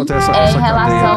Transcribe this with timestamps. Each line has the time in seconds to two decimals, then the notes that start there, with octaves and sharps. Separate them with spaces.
0.13 E1 G4
0.44 E2 D3 A3
0.75 E1 F4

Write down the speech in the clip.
mim, ter essa- é essa em cadeia, relação